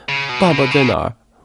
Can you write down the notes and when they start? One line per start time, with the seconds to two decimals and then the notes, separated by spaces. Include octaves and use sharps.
0.09 C#3
0.29 B2
0.50 B2
0.71 C#3